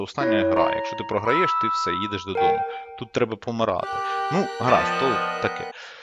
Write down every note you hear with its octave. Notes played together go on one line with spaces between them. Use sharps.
E4 C#5
A#5
B5 E6
A#4 G5
G4 A#4 G5 F#6
F3 B3 D5 D#5 A5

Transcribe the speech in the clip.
остання гра. Якщо ти програєш, ти все, їдеш додому. Тут треба помирати. Ну, гаразд, то таке.